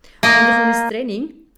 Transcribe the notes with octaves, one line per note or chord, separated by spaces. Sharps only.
A#3 D#5